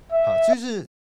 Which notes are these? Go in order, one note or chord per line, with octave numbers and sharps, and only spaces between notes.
E5